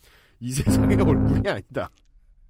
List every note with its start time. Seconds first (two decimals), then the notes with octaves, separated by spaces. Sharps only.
0.66 D1 G#2 A#3 C4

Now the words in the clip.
이 세상의 얼굴이 아니다.